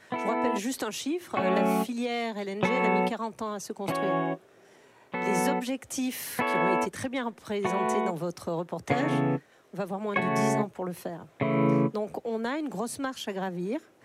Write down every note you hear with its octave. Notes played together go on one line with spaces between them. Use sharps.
B3 E4 A4
F#3 A3 C#4 F#4
F#3 B3 A4 C#5
E3 C#4 F#4 C#5
F#3 B3 A4
B3 E4 A4 C#5
A3 F#4 B4
C#3 E3 B3 A4 C#5
C#3 A3 F#4 C#5
C#3 E3 A3 E4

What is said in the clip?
Je vous rappelle juste un chiffre, la filière LNG, elle a mis 40 ans à se construire. Les objectifs qui ont été très bien représentés dans votre reportage, on va avoir moins de 10 ans pour le faire. Donc on a une grosse marche à gravir.